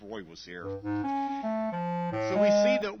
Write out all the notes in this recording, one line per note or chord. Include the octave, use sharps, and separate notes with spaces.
G2
G#2
C#4
C#4
A3
F3
A2
G#3